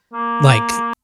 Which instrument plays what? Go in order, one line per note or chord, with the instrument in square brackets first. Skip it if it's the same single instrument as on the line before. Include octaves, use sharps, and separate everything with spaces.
[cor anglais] A#3